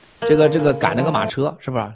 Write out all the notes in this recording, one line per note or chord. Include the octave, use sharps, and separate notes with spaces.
A#3
D3
C#3
E3
F3
A3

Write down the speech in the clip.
这个这个赶那个马车是吧？